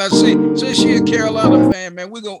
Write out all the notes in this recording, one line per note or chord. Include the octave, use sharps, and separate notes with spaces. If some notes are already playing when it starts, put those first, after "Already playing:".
D3 G3 A#3 D#4
D3 G3 A#3 D#4
A#2 F#3 C4 D#4